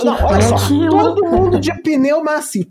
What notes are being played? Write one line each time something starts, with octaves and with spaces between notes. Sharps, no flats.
E2
F2
G2
G2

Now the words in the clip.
que não, foi olha só. aquilo? Todo mundo de pneu macio.